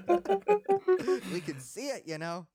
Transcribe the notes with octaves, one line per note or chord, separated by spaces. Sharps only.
F4
G4
G#4
G4
F#4
F#4